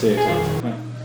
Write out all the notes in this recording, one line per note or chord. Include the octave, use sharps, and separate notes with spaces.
G#4
F2 D#3 F4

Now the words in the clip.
sí, exacto. Bueno.